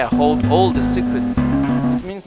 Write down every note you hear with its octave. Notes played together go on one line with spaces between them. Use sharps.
G#1 B3
G#2 B3
G#1 B3
G#2
C#2 B3
C#4
C#3 B3
B3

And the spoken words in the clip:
I hold all the secrets, it means